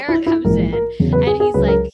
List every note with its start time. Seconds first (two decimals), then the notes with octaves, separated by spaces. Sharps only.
0.08 E4
0.26 E4
0.45 A#1 G#2 E3 A#4
0.73 A#4
1.00 E2 C#3 F#3
1.13 B4
1.27 G#4
1.40 G#4
1.54 C#2 C#3 F#3 B4
1.68 A#4